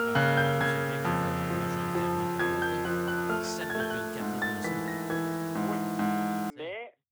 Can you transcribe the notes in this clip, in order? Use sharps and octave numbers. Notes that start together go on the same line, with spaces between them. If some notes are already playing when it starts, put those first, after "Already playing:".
Already playing: A#3 E6 F6
C#3 F#6
G6
C#3 G#6
F2
F3
F3
F2 G#6
G6
F3 F#6
F#6
A3 F6
A6
G#6
A3
G6
F#6
G#2
A6
E3 B6
A#6
E3 G#6
G#2
G#2